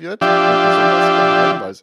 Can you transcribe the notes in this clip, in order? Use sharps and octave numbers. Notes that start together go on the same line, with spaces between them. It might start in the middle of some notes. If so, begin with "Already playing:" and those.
F3 D4 G4 E5